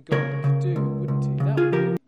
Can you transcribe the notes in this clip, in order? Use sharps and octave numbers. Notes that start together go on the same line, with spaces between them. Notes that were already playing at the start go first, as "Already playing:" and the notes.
C#3 A#4 C#5
C#3
C#2
C#2
C#3
F4 G#4
F3 G4 A#4